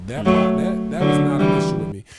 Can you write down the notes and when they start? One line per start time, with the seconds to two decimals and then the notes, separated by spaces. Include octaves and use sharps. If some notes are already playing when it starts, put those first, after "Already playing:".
0.25 F#3 A3
1.01 D3 F#3
1.39 E3 G3